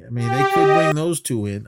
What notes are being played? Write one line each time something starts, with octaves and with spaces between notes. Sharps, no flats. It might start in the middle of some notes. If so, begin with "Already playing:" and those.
G4
D#5